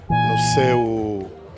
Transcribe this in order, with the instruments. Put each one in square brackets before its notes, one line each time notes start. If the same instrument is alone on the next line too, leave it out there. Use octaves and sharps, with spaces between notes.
[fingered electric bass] A#2 E3 [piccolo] G#5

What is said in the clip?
no seu,